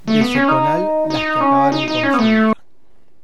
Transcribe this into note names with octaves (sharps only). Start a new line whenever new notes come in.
A3
B3
C#4
D#4
D#4
C#4
D#4
D#4
C#4
B3
A3